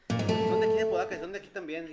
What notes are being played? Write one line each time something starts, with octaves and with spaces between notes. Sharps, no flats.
A#2
G#2
A3